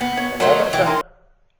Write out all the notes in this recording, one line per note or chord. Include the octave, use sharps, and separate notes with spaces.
B3
C#5
F#3 A3 D#4 A#4 C6
E3 G5
G3 D#4 A#4 C6